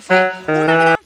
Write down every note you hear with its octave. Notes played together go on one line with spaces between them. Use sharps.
F#3
D#3
E3